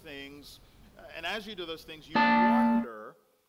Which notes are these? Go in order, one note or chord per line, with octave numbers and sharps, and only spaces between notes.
A#3 D5 A5